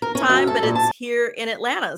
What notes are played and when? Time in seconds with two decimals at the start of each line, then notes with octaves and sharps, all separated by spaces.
0.02 A#4
0.15 C#4
0.29 F#2
0.47 A4
0.63 A#2
0.75 A5